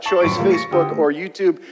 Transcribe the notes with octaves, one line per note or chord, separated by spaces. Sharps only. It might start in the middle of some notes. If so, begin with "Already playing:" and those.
A5 C#6 A6 E7 F#7
A1 F#2 C#6 B6 D7
A#2 C#3 E3 G3 A3 A#3
C#6 A6 A#6 C#7
D3 F4 G4 G5 D#6 E6
A3